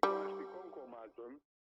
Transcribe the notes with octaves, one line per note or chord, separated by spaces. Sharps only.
G3